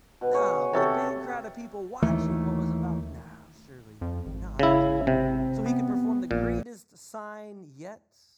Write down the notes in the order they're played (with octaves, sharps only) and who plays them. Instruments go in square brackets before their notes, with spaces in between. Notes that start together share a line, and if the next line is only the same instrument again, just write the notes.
[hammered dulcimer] B2
G#4 C#5
C3 A4 C#5
[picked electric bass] D#2 D#3 E3 A3
[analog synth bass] F2
G#1
[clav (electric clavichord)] C#3 E4
C3
[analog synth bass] B3
[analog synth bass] A#1 [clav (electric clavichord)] A#2